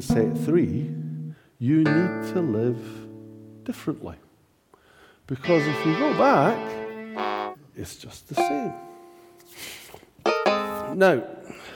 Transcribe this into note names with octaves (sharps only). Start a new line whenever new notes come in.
D#3 A#3 B3
A2 D4
A2 A3 G4
G#2 F#4
F4 G5
A4 A#4 D#5
G#3 C4 A4 D#5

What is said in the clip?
set free, you need to live differently. Because if you go back, it's just the same. Now,